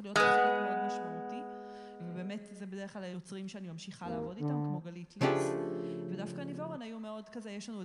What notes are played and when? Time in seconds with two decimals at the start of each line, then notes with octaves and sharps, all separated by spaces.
0.16 G#3 B3 G#4 F6
4.05 G#1 D#2 A#3
4.41 D3
5.21 C#3 F3 A3 D4 G4 G#4